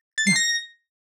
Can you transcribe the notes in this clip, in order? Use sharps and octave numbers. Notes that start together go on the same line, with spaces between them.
A6
C7
A#6